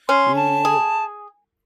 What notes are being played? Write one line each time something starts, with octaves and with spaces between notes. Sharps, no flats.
C#4 C6
A5
G#4